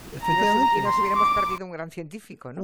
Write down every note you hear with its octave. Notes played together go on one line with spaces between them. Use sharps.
A#5
C6
D6